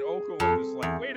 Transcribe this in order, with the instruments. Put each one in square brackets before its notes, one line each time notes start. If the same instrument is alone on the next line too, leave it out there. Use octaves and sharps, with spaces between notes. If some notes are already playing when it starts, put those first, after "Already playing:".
Already playing: [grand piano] G#4
[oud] F2
E2